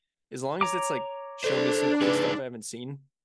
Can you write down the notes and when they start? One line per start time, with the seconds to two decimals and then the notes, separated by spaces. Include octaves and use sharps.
0.61 C#5 A#5 D6
1.44 D4 A4 C5 D5
2.01 D#4 G#4 B4 D5